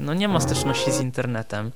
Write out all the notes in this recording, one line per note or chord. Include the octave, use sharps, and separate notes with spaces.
F1 D#2 C#3
G#4
A#4
C5
D#3 C#5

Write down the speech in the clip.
no nie ma styczności z internetem.